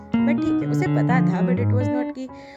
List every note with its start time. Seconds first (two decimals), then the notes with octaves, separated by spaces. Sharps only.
0.14 A#3
0.38 D#4
0.61 D3
0.86 D3
1.09 F3
1.33 F#3
1.57 G#2
1.81 D4